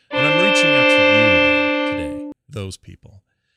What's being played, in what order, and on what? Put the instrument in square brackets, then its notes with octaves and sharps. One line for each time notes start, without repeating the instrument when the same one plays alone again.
[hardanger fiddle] D4 C5